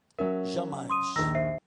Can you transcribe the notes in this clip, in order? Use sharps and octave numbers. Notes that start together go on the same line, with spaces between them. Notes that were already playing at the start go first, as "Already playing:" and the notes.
F#3 C#4 A#4 E5
C6 D#6 D#7
A#1 D#2 D#3 A#5 E6 A#6
C5 E5 C7